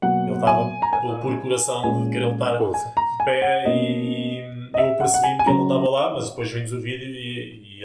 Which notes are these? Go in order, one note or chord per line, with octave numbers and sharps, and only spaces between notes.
B2 F#3 A#3 F#5
G#5
A#5
G#5
A#2 G#3 C#4 G#5
G#5
A#5
G#5
F#5
B2 A#3 C#4 D#5
D#5
E5
F#5
F#5
G#5
G#5
C#3 F#3 C#4 A#5